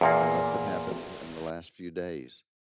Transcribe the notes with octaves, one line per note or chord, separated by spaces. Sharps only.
E2 A#2 A#3